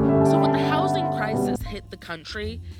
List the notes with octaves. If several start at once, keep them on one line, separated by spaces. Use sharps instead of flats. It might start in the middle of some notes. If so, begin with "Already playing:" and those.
Already playing: G2 D3 A3 C#4 D5
E5
A5
G5
B5
A5
F#5
E5
F#5
B2 G3 B3